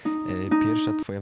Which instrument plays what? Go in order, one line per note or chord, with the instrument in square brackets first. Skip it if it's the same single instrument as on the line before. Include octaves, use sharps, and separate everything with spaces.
[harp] D#4
D#4